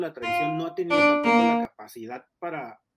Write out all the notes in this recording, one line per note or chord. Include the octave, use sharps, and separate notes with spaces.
F4
D4
A#3